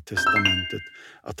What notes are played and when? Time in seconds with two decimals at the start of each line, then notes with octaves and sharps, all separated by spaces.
0.17 G6
0.27 E6
0.36 C7
0.45 F7